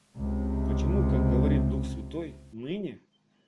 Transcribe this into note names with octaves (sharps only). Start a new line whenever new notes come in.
C#2 C3